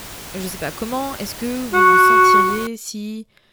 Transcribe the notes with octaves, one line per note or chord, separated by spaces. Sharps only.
F#4